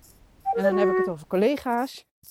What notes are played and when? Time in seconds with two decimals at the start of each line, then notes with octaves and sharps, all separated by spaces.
0.46 G5
0.54 A#4
0.62 D5
0.71 F#4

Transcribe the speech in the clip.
En dan heb ik het over collega's,